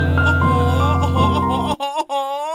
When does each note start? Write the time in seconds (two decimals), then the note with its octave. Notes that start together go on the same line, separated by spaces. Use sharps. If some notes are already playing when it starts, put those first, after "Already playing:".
Already playing: F1 F2 D3 G6
0.18 F6
0.41 F1 F2 D3 C6
0.80 D6
1.17 C2 C3 A#3 C6
1.37 C6
1.42 A#5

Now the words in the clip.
โอ้โหโอ้โหโอ้โห